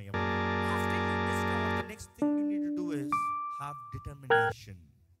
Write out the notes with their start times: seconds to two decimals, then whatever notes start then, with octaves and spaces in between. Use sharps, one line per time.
0.14 F#2 A#3 G#4 A#4 D5 A5
2.22 D4
3.12 D6
4.30 A#4 G5 F6 F#6 G#6